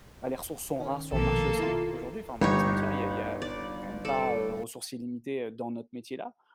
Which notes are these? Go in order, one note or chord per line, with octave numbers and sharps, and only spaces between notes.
D#3 C#4
A#1 B2 D#3 A#3 A4
E4 F4
G1 D#4 G4 C#5
D5
A4 D5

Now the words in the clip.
bah, les ressources sont rares sur le marché aussi aujourd'hui. Enfin, on va pas se mentir, il y a, quand même pas euh, ressources illimitées euh, dans notre métier là.